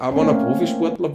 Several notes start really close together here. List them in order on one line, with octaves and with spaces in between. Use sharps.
C#4 C4 A#3 A3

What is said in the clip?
auch wenn er Profisportler